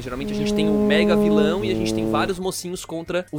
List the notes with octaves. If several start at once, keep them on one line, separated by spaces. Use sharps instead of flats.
G#3
A2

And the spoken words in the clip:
Geralmente a gente tem o mega vilão e a gente tem vários mocinhos contra o